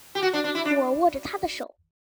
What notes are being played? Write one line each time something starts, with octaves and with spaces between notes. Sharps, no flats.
G4
F#4
D4
D4
E4
D4